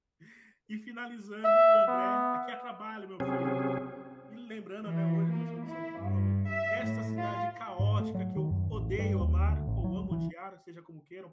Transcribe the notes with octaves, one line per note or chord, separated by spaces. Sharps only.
E5
B3
C3 F#3 C4 C#4 G#4
E3
A#3
E4
G2
E5
A2
F4
G#2
A3
F#3
D#3
F#2
A1
G2
D#2
D2
A1
F#3
E3